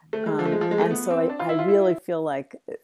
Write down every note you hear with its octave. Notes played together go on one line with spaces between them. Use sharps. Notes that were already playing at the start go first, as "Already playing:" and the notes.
A3
G#3
F3
A3
G#3
F3
G#3
A3
B3
C4
D4
F4
E4
F4
E4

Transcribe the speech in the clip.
Um, and so I, I really feel like